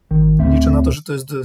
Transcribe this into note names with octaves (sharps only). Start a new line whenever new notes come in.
G#1 D#3
D2 A2 C4 E5